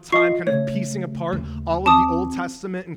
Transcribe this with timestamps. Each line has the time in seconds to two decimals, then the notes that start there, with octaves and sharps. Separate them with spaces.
0.12 F4 D#5 C#6 C7
0.47 C#3 A3 C#5
1.33 D#2
1.86 C4 A5 D6 D#6